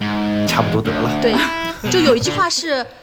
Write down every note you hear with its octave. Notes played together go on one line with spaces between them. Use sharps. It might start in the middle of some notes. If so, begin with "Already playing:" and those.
G#2
E2 G#3
D2
E4
B2
D3